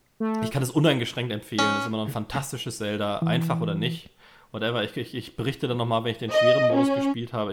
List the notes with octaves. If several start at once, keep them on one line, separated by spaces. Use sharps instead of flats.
A3
C#4
E3
D#5
C#4